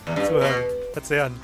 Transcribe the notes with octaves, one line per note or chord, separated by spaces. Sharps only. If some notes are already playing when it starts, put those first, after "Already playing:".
E2
G2
B2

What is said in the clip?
Zuhören. Verzehren.